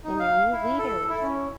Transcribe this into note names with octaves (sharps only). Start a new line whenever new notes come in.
D#4
F5
E4
A4
E4
C#4